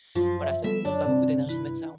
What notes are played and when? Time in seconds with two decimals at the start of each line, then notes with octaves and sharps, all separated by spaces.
0.15 F#2 F3 F4
0.43 E5
0.64 G3 B3 A4 E5
0.85 F#2 D4 C#5
1.07 G1 G2 C3 C4
1.49 E4 B4